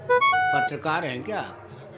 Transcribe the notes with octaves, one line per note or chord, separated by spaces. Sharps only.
B4
C#6
F#5